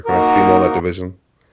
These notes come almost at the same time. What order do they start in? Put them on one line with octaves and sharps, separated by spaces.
A#4 F#4 A#3 D#4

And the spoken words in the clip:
to kind of steamroll that division.